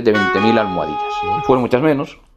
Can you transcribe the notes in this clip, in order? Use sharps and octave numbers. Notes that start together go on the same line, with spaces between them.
F#4
G#4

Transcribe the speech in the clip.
de 20.000 almohadillas. Fueron muchas menos,